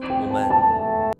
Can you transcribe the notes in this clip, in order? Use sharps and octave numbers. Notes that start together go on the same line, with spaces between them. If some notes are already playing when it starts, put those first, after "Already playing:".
Already playing: C4
G5
A5
A5
A3